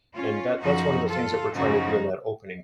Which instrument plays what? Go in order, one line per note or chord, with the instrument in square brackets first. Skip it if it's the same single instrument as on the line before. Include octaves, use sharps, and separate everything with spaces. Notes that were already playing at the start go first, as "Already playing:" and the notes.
[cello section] C#4 F4
F#2 F3 D#4 F#4
F4 A4
F#2 C#3 F3 D#4 F#4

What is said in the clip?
And that, that's one of the things that we're trying to do in that opening